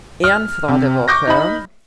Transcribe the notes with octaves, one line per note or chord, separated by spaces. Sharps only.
F6
C3
C#6 D6 G6 A#6
D#4 B5